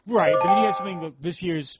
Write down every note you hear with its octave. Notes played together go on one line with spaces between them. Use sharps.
D#5
C5
D6
A5
G5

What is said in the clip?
Right, but then you have something that this year's.